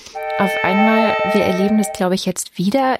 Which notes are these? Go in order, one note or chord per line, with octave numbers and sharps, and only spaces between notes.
A4 D#5 G5